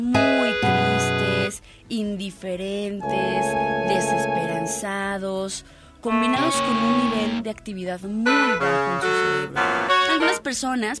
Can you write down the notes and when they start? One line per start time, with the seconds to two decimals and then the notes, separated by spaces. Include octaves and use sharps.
0.14 G#4 B4 D#5 E5 G#5
0.62 F#2 B2
3.02 C#2 A3 A#3 C#5 G#5
6.08 A3
6.37 C4 C#4 G4
6.50 A#3 C#5
8.26 A3 D4 A4 B4
8.60 C#3
9.02 F#3 F#4 A4
9.57 F#2 A#2 E3 F3 B3 C#4
9.88 F#4 C#5
10.20 G#3 D4 D#4 A#4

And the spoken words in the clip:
muy tristes, indiferentes, desesperanzados, combinados con un nivel de actividad muy bajo en su cerebro. Algunas personas,